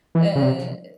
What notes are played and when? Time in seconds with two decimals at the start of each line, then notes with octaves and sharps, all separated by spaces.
0.15 E3
0.36 C#3
0.42 C3